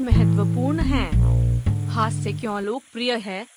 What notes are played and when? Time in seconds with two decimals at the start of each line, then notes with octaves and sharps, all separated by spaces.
0.11 A2 E3
0.81 D#1 C4
1.12 A#1
1.66 G#2 D3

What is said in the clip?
महत्वपूर्ण हैं। हास्य क्यों लोकप्रिय है?